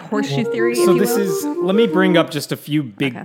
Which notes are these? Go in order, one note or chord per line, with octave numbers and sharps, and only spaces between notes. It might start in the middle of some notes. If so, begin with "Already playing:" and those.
C#4
C#3
A#4
F4
F4
A#4
G4
D4
F4
A#4
D#4